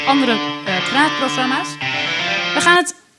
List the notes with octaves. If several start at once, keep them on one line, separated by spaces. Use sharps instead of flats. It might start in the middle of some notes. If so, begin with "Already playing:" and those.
Already playing: D3
D3
F3
D3
C3
D3
E3
F3
G3
F3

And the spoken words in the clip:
andere uh, praatprogramma's. We gaan het